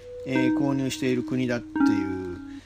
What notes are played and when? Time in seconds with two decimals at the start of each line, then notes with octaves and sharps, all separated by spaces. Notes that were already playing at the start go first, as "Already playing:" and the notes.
Already playing: B4
0.35 D#4
1.76 D#4
1.80 C#4